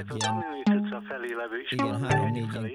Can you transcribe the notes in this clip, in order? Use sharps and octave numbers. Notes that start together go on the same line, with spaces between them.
G5 A5
G#3
C#4
A2 D3 G4 A5